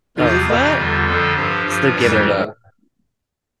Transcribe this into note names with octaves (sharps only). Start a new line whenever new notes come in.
E2 C3 F3 F4
F2 C3 E3
E2 D3 G3
F2 D3 F3 A4
G2 F3 G4
G2 F3 F4
F2 E3 G3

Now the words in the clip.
oh, is fuck that? yeah. It's the Look giver.